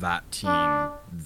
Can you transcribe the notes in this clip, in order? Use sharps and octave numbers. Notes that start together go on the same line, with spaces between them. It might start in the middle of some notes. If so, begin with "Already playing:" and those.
D4